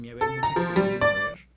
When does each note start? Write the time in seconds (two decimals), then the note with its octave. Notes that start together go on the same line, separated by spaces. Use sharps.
0.21 A4
0.43 A#5
0.56 F3
0.76 G3
1.01 D5